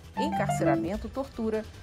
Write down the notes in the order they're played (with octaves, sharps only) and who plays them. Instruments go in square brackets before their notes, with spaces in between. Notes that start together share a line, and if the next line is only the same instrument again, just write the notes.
[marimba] G3 [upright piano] A5
[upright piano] G5
[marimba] D3
[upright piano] F5
[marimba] E4
[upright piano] E5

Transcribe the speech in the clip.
encarceramento, tortura,